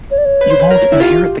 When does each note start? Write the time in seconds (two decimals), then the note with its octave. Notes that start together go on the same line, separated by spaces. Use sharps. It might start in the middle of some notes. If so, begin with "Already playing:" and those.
0.11 C#5
0.18 D5
0.25 C#5
0.41 B4
0.50 C5
0.60 B4
0.70 A#4
0.92 E4
1.00 F4 G4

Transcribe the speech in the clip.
you won't inherit the